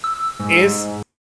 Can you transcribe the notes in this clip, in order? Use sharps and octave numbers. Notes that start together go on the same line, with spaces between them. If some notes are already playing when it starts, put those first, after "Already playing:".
E6
G#2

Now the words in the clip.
Es